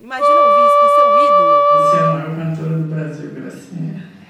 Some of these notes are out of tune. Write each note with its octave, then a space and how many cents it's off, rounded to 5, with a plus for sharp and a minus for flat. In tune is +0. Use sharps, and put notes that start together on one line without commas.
D5 -20